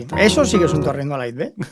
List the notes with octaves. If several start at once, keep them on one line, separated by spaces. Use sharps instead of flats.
E2 A#5
F#3
F#3
F#3 D#6
B2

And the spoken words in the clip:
Está- Eso sí que es un torrendo light, ¿ve?